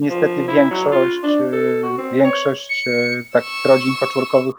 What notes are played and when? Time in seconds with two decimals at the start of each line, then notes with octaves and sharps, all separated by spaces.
0.10 F3
0.48 E4
0.71 F#3
0.92 F4
1.23 D4
1.53 A4
1.83 F#4
1.98 C4
2.25 C#5
2.69 C#7
3.37 C#6 E6